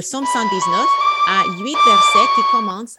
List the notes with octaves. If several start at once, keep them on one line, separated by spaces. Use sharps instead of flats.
B5
C#6
D6
D6
C#6